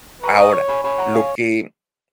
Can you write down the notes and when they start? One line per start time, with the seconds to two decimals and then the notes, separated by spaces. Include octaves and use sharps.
0.23 B4 A#5 C#6
0.38 D#5 A#5 C#6
0.53 C#5
0.68 G#5 B5
0.83 C#5 G#5 B5
0.98 F#5 A#5
1.14 F5 G#5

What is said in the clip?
Ahora, lo que